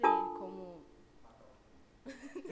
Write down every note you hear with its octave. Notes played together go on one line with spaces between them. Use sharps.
D4 F4 A4 A#4 A5 D#6